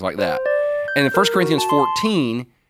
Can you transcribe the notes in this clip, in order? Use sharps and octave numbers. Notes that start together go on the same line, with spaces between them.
C5
D5
G6
A#4
F#4
A5
C6